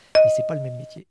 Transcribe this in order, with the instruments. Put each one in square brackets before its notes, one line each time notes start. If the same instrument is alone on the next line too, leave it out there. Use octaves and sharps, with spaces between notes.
[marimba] D#5